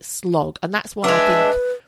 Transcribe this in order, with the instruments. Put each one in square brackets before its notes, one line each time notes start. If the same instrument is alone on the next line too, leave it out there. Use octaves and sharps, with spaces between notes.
[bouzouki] G#3 D4 [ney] B4 [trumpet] E5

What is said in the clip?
slog. And that's why I think